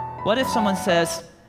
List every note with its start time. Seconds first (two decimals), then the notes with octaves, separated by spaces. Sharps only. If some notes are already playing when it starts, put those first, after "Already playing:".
Already playing: E2 B2 A5
0.18 B5
0.41 F#2 F#3 B5
0.53 A5
0.59 F#5
0.65 A5
0.77 F#5
0.89 E5